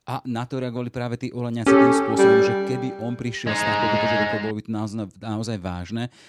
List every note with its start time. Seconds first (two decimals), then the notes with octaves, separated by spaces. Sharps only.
1.66 C#4 G4 A4
2.19 G3
3.47 G#3 D#4